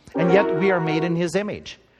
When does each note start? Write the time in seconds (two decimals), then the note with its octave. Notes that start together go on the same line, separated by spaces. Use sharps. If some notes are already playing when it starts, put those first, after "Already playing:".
0.14 C4 C#4 G4 A#4
0.28 E4 F#4 A#4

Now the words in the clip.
and yet we are made in his image.